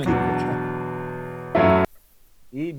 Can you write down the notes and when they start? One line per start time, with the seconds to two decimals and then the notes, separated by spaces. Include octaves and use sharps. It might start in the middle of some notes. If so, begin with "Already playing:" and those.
0.06 E2 B2 F#3 D4
1.55 F#2 F#3 A3 E4